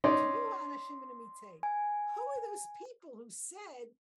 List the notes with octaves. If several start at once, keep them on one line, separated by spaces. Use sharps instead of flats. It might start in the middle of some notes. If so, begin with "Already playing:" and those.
C#4 D#4 D5 C6
G#5